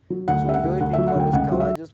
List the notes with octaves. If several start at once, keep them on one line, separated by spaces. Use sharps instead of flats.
F#3
D2 F#5
G3 E5
F#5
D2
D2 F#5
E5
F#3
F#5
D2 G5
C#2 F#5
F#3
E5